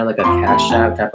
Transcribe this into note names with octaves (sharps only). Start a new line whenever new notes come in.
D6
F2 C6
C3 E3 A3 B5
F2 G#5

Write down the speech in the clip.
of like a cash out type